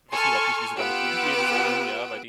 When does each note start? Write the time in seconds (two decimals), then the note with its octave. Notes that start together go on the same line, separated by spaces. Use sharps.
0.11 A4 G#5 C6 C#6 F6
0.76 B3 F4 G4 E6 F#6 D7